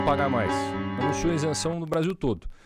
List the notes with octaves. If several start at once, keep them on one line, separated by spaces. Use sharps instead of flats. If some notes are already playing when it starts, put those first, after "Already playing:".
Already playing: G2 G3 C#4
G2
G3 C#4
G2
G3 C#4